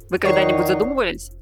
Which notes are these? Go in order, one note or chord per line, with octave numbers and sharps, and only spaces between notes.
D#3 D#4 C#5 D5 F#5 C#6 C7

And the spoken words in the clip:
Вы когда-нибудь задумывались?